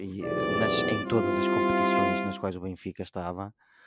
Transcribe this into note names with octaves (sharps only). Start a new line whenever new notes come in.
B1 E2 A2 C3 B3 D5
G3 C4 E4 F4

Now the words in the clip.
nas, em todas as competições nas quais o Benfica estava,